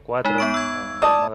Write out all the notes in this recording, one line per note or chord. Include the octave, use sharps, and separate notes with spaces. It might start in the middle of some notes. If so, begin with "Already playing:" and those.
G#3 D#4
B3 C#6 D7
E6 G#6
D5 A5 D#6